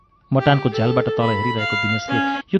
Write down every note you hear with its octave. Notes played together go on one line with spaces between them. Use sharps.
G4
A4
B5
F5
C#4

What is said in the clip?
मटानको झ्यालबाट तल हेरिरहेको दिनेशले यो